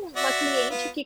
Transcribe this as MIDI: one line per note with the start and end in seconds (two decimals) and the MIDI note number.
0.16 0.69 66
0.16 0.69 74
0.16 0.69 76
0.70 0.88 59
0.70 0.88 65